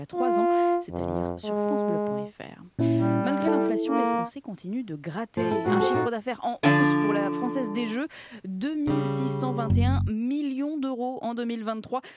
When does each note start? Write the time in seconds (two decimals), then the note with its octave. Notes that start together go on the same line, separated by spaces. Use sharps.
0.14 F4
0.91 F2
1.45 G#3
2.79 A#2 C#4 E4
2.96 G3
3.46 E4 A4
3.86 A#3
5.37 B2 F3
5.51 E4 A4
5.66 A#2 G#3 F#4
5.80 C4 G#4 A4
5.94 A#2 D#4
6.63 D3 F3 D4
8.87 C#3 G3
9.70 F#1